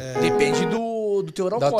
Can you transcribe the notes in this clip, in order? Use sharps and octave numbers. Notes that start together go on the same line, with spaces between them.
B3 G#4
G#3
G#3 A#4